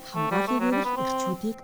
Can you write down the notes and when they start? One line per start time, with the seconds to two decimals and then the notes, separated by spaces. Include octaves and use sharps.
0.15 A3
0.31 G3
0.47 A3
0.60 F#3
0.72 G3
0.84 B3
0.96 C4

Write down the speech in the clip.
хамгаалъя гэвэл эрчүүдийг